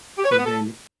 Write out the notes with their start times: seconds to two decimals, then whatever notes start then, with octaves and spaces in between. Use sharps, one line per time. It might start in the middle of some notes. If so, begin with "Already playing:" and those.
0.17 G4
0.24 C#5
0.31 B4
0.38 B3
0.44 A4